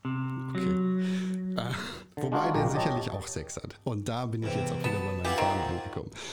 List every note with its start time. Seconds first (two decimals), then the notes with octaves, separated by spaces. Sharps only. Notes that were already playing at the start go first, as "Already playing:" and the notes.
0.05 C3
0.55 F#3
2.17 D3
2.32 G#3 D4 D#4 F4 F#4 G#4
2.54 A#1 A#2 G#3 G4 A#5
2.75 G4 C#5 D#5 A5
4.42 E2 C3
4.84 B3 A5
5.25 E3 F4 G4 G#4 F#5
5.38 D#3 C4